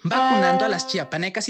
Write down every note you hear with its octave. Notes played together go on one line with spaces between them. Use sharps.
C4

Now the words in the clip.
vacunando a las chiapanecas